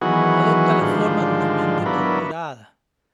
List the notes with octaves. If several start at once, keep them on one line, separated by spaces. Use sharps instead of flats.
D#3 E3 F#3 B3 F#4 G#4
G#2 D3 D#3 F3 G3
F#3 B3 D4 E4 A#4 B4